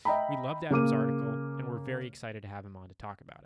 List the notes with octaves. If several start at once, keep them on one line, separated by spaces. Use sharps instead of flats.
D#5 E5 G5 A#5 B5
C#3 A#3 D6 D#7